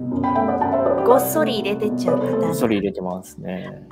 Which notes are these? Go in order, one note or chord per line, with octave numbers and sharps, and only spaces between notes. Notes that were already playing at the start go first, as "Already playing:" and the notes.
Already playing: C2 B2
F#2
G5 B5
A3 E5 G5
D5 F#5
F#2 F#5 A5
C5 E5
F#3 B4 D5
G4
C2 D5 F#5
A3
C2
B2
C2 B4 D5
A4 C5
A3 A4 C5